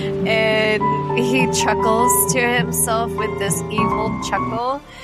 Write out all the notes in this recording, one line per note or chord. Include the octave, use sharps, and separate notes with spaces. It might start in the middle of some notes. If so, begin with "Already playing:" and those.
Already playing: F#2 D3 G3 C4
F#2
C4
D3 B5
G3 A5
E2 A5
A#5
G3
B5
C#3 B5
E3
E2
G3
C#3 C6
E3
C2 C#6
C6
C2
C6
B2 C#6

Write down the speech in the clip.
and he chuckles to himself with this evil chuckle,